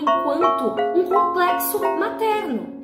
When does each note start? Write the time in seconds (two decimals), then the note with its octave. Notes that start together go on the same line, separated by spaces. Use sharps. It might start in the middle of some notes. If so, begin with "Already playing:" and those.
0.07 C5 E5 A#5 C#6
0.41 A#4 E5 G#5 C#6
0.77 G#4 C5 F5
1.11 A#4 F5 C6
1.47 C5 F5 A#5 C#6
1.81 G4 C5 E5 G5 A#5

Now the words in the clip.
enquanto um complexo materno.